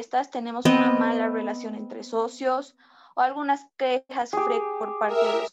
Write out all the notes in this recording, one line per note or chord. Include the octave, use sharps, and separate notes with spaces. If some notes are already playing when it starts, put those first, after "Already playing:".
B3 C4 D#5
G4 G#4
A#4 E5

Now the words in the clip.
estas tenemos una mala relación entre socios, o algunas quejas por parte de los